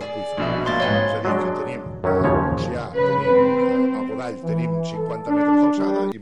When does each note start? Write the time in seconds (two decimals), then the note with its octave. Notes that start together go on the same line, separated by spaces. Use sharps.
0.01 G#4 D5
0.37 A#1 B2 E5
0.66 F3 A#3 C6 A6
0.80 G#2 B3 C4 C#5 D#5
1.25 F#3 G#3 D4
2.04 F#2 D#3 F#3 C#4
2.23 D#2 C#3 F3 C#5
2.95 C#3 B4
3.29 C4
4.43 E3
4.92 A4
5.27 D4
5.78 G3